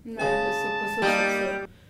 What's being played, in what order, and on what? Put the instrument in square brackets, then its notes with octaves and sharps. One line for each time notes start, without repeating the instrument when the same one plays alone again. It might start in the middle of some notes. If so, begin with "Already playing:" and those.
[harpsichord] C#3 G#5 [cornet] A5
[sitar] G3 [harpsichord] A#3 D#4 G4